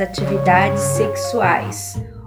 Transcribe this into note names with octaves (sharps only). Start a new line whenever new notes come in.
C#3 C#5
B2
G#2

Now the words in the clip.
atividades sexuais,